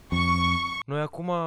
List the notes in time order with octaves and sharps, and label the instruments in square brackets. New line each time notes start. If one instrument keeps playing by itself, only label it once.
[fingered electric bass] F2 [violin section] C#6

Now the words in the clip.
Noi acum